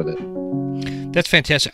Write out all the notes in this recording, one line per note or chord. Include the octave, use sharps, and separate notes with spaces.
F#4
F#3
C#4
C#3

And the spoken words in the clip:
of it. That's fantastic.